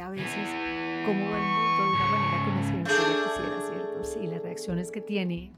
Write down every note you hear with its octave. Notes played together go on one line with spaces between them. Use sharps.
E3 B3
C#6
G#2 C#3
A3 D4 G#4